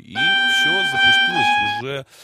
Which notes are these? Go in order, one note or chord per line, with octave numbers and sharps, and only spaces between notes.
G5
G5
G#5